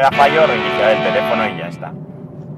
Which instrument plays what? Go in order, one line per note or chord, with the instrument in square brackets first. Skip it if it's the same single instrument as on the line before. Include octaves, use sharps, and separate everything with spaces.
[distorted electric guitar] A3 F#4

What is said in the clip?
da fallo, reiniciaré el teléfono y ya está.